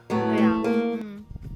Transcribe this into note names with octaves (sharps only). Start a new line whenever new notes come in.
A2 F#3 A3 B3
A3
A#3